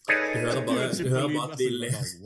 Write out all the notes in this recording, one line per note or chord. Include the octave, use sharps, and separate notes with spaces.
D#4 G#4 A4 B4 C#5 D5